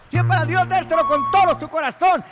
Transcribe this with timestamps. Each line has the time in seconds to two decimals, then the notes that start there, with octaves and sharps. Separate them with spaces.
0.15 A#2
0.94 C#6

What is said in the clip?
Si es para Dios, déselo con todo su corazón.